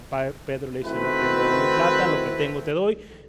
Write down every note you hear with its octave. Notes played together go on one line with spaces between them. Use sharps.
D#3 A3 C4 E4 F#4 B4